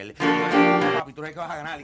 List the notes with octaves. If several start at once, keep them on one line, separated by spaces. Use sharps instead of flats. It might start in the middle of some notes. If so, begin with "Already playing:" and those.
F3 A#3 D4 F#4 A4
F3 A#3 D4 G4
B2 F#3 A#3